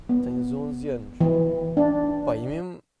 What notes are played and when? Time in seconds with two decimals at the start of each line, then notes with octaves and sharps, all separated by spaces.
0.09 B3
1.21 E3
1.77 D4